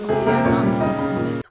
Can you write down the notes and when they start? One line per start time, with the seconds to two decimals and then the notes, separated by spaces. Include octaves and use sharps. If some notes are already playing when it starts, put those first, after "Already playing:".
Already playing: G#3
0.09 C3 G#4
0.18 G4
0.26 C3 A#3 A#4
0.36 C4 C5
0.45 A#2 C#4 C#5
0.63 G3
0.80 C#3 D#4 D#5
0.98 C#3
1.16 A#2